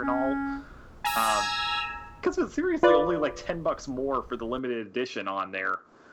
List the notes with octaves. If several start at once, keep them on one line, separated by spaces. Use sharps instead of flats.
C#4
G#5 A#5 E6
F4 B4 D5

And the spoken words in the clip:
and all. Because it's seriously only like 10 bucks more for the limited edition on there